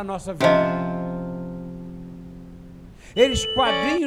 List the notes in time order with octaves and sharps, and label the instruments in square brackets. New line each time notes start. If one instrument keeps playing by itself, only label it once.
[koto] C3 F3 [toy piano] C#4 C5 D#5
[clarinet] A4 [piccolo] F#7
[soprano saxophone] C#4 [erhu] D5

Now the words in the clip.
a nossa vida. Ele esquadrinha